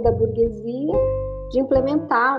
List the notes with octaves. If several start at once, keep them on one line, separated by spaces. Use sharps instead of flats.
A#1 F#2
C#3 A3
G1 C5
G#2 E3